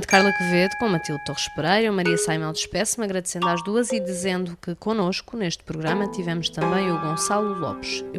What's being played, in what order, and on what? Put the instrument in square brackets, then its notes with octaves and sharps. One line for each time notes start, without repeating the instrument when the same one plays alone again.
[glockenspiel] G#5 G#6 D7
[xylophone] G#4 F#6 C#7
A#5 C#6 D6 F7
C5
[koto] E3 A3 B3
[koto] F3 [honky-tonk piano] G3 G#5 [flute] D6